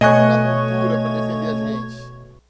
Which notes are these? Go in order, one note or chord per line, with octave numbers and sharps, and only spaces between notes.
B2 A3 C#5 D#5 G#5 C#6 F#6 G#6